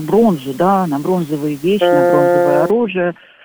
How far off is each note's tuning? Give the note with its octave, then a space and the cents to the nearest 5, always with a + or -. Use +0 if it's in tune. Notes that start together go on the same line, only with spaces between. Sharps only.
F3 +10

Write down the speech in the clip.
бронзу, да, на бронзовые вещи, на бронзовое оружие.